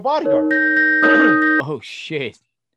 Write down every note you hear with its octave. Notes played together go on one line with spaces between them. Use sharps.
D#4 A#4 C#5
G6 A#6
G6 A#6
D#4 A#4 C#5 D#6 G6
G6 A#6